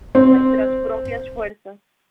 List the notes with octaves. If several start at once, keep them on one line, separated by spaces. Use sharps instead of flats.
C4